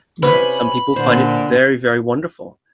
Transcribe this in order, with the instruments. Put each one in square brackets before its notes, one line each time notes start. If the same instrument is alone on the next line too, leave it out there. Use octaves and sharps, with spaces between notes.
[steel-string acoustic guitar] C3 C#4 [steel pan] B4 [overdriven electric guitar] B5
[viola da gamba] A#2 D3 [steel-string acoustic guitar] C5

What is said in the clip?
Mm-hmm. Uh, some people find it very, very wonderful